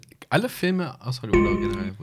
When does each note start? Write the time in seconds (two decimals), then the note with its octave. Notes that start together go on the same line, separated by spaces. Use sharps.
1.33 G#3 F4 C6 C#7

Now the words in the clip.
alle Filme aus Hollywood oder generell?